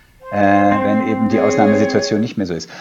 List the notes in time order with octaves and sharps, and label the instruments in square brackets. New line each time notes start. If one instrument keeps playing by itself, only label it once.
[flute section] C5
[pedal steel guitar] C4
[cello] G#4 [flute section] C#5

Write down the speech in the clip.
äh, wenn eben die Ausnahmesituation nicht mehr so ist.